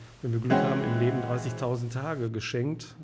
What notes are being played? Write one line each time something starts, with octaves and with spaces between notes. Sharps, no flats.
E3 G#3 C4 C#4 F#4